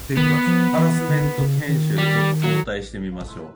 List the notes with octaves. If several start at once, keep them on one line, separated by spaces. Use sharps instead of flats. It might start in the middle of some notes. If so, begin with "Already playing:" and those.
D#3 B3
F3
E3
D3
C#3
D#3
G3
F#3